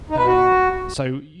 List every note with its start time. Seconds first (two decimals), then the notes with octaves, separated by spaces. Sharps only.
0.10 D#4
0.18 B4
0.26 F#4